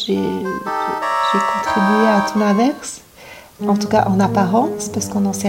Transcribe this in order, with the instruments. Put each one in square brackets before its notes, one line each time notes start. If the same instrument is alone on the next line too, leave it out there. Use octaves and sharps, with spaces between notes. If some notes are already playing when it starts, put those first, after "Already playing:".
[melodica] D4
C5
D#4 G4 A4
C#5 D5 E5 A#5
D#4 E4 C#5 G5
C5 C#6
[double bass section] G#3
A1
A#3
G#3
G2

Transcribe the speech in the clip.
j'ai contribué à tout l'inverse. En tout cas, en apparence, parce qu'on n'en sait